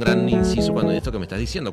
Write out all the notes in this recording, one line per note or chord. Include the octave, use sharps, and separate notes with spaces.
F#3 A3
F#3 A3
E3 G#3
E3 G#3